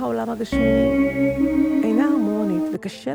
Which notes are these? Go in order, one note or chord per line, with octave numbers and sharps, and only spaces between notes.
C2 C#4
D#4